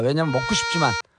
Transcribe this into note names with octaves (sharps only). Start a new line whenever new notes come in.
A#4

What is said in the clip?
왜냐하면 먹고 싶지만